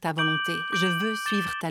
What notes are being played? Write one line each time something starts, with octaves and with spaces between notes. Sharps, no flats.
D6 G6 D7 F#7
D6 G6 D7 F#7
D6 A6 E7 G7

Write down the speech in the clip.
ta volonté, je veux suivre ta